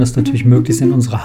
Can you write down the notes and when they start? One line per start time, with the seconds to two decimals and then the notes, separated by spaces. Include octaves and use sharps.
0.16 D4
0.25 C#4
0.55 D#4
0.68 E4
0.83 F4